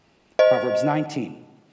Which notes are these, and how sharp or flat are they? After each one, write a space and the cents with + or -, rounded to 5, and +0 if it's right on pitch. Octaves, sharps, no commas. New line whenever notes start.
C5 -15 D#5 +0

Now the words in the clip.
Proverbs 19